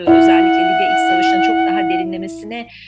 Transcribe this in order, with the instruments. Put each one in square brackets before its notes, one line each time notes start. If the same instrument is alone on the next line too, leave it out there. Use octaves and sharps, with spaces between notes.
[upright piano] E4 [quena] F#5